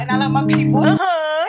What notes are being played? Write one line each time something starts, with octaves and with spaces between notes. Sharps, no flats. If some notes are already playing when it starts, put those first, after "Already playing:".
Already playing: C#3
G#3 D#4
C#3
G#3 D#4
C#3
G#3 D#4